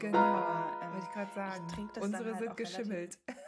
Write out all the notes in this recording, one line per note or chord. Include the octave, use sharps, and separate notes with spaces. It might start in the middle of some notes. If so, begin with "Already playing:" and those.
G#3 F4 B4 A#5 F6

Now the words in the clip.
Genau, aber, ähm, wollte ich gerade sagen. Ich trinke das Unsere dann halt sind geschimmelt.